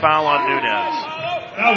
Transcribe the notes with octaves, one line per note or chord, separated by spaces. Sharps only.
B5
A#5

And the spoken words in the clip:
foul on Nunez.